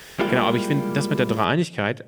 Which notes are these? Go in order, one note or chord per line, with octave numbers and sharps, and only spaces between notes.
G3 G#3 A#3 E4 F4 G4